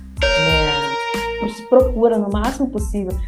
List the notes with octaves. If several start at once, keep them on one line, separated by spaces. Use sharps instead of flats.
A#4 C#5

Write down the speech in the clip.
né, se procura no máximo possível.